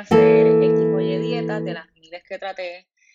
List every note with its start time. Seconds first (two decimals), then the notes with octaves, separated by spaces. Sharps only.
0.11 E3 A#3 A4